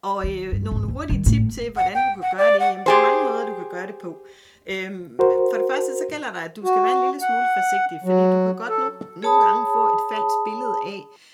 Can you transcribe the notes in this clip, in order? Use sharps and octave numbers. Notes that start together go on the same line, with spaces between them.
D#3
G2
G#1 F2
F2 C4
D#3 G3
G#1 A2
F#5
G5
F#5
D5
F#5
G4 G#4 C5
F#4 A#4 C5
F#4
F#5
F#3
A4
G#4 C#5 A5 B5 D#6